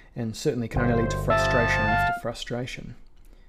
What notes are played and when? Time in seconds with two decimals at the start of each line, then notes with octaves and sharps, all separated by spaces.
0.75 G1 D#3 F#3 C5
1.30 C3 F3 E5 A5
1.86 F5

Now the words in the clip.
and certainly can only lead to frustration after frustration.